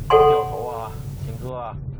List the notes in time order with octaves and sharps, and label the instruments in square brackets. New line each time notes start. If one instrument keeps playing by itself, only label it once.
[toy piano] A4 C#5 F#5 G#5 C6